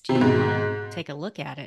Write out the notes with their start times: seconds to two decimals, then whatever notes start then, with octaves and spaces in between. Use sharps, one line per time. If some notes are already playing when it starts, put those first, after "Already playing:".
0.09 C3
0.15 B2
0.21 G#2